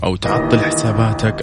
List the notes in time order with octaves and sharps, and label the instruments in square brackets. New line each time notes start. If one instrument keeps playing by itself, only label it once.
[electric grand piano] G1 D#2 E3 A#4 D#5 A#6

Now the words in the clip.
أو تعطل حساباتك